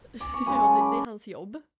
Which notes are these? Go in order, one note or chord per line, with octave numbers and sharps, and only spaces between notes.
D6
C#6
F#2 C#3 G#3 G#5 B5
A5 C#6
B5 D6